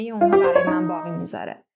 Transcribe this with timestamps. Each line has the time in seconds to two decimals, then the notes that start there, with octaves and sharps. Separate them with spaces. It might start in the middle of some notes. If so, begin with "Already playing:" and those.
0.21 F4
0.33 G4
0.44 C5
0.56 C#5
0.67 D#4